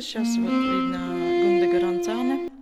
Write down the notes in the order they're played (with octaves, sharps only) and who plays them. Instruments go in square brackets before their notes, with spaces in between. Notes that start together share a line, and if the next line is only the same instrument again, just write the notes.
[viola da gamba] A#3
C4
F4
F4